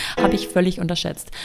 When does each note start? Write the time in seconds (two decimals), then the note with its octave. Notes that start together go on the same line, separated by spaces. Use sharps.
0.17 E3 B3 G#4 A5